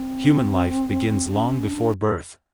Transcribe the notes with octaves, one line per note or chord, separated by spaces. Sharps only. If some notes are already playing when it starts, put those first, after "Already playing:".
Already playing: C4
C#4
D4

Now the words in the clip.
human life begins long before birth,